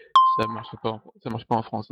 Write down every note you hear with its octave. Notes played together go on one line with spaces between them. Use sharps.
C6